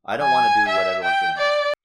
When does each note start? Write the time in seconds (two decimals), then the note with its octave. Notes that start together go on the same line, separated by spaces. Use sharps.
0.21 G#5
0.68 E5
1.03 G5
1.37 D5